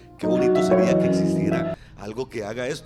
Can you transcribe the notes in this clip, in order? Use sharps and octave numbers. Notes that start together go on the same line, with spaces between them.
F#3 D#4
F#3 F#4
F#3 E5
F#3 C#5
E3 D#5
F#2
E3
E3
E5